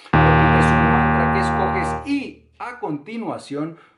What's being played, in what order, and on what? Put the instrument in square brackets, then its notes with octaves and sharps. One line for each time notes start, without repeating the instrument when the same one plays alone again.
[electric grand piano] D#2 A#2 A#3